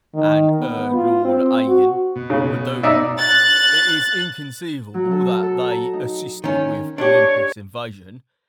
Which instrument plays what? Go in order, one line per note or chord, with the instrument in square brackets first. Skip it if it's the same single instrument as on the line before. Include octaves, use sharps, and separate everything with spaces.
[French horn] D#3
B3
F4
C4
F#4
[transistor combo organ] B2
[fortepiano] C#3
D#4 D5 E5
[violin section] F#6 A6
[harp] F#3
A4
A4
A#5
D#4
[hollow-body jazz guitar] D#3 C#4
[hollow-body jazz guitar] D4 G4 [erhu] C#5